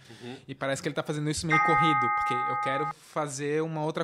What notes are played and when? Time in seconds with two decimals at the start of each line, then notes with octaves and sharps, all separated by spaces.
1.51 G#5 D#6 G6 A#6 C7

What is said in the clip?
Uhum. E parece que ele tá fazendo isso meio corrido, porque eu quero fazer uma outra